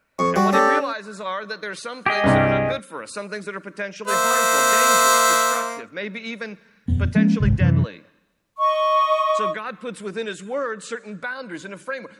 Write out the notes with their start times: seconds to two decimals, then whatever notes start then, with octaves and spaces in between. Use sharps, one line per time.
0.19 F2 C#6
0.36 G3 F#4
0.53 C#4 G4 A4 D5
2.06 G4 G#4 D#5
2.24 C2 G2
4.08 A#3 C5 E5
6.88 D#1 F2 B3
7.15 F3 G#3 A#3 C#4
7.40 G1 C2 G#2
7.60 F#2 C3 D#3 E3
8.59 D#5 C#6